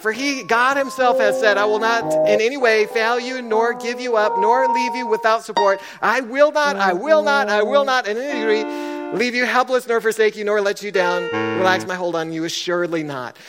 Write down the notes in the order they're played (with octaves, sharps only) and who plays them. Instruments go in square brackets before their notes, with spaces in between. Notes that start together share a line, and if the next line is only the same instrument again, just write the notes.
[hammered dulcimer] C#6
B5
C6
C4
F#4
A5
B4
D#3
C5
[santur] A4 B4 D5
G5
B3
A#4
F5 A#5
F#5
[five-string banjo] A#5
[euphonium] G3
G#3
[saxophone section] D4 F4
[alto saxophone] A#4
[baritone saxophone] A2